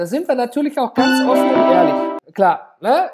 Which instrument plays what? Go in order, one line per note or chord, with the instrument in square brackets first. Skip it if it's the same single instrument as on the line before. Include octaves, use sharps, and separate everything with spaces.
[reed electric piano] C4 [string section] A5 F#6
[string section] G3 D#4 E4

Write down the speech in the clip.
Da sind wir natürlich auch ganz offen und ehrlich klar, ne?